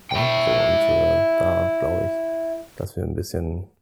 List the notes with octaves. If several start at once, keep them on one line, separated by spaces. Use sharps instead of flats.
E4 G5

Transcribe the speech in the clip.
Ne? So, und äh, da glaube ich, dass wir ein bisschen